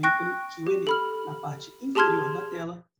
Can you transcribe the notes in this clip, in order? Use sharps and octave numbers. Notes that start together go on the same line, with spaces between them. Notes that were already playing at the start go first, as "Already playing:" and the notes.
G5 C#6 F#6 A#6
G4
A4 B5 F6
G4 G#4 A5 C6 F6 G#6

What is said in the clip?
ícone Q&A na parte inferior da tela